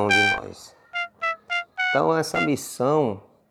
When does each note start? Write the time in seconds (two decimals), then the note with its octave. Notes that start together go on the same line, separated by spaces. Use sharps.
0.10 G5
0.94 F5
1.22 E5
1.50 F5
1.78 F#5
2.35 F5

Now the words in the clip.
um de nós. Então, essa missão